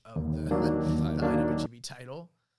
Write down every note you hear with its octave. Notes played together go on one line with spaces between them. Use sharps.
D#2
D#3 F#3 A#3 D4
D#2
D#3 F#3 A#3 D4